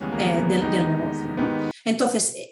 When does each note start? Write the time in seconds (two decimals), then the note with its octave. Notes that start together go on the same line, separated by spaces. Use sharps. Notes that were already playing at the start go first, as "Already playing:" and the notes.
Already playing: D#2 C#3 E3 G3 G#3 B3 C#4
0.12 A#3
0.37 B3
0.62 E2 D#3 G#3 B3 D#4 G4
1.37 G#2 D#3 G#3 B3 D#4 G4